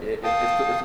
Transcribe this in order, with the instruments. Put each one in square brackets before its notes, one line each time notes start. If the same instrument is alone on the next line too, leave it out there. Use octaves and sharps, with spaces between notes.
[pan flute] F5 [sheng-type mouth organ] G5 A5 D#6